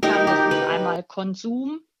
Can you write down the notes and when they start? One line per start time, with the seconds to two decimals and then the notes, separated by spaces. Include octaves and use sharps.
0.03 D#4 G4 A#4
0.27 G4
0.51 B4